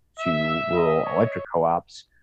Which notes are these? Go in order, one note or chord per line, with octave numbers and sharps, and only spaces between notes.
E5
D#5
C#5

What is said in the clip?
to rural electric co-ops